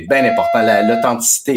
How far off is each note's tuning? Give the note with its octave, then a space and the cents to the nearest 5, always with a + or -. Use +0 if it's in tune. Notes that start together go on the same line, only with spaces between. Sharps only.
F5 -40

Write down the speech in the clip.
bien important. L'authenticité